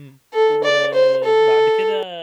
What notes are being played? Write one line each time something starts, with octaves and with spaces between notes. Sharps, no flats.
A4
D5
C5
A4